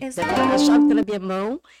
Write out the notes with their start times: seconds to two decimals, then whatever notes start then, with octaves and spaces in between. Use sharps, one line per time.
0.22 A#4
0.29 F#4
0.36 C4
0.43 D4